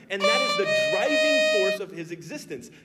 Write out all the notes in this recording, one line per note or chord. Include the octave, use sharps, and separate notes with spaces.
D5
D#5
D#5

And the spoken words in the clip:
And that is the driving force of his existence.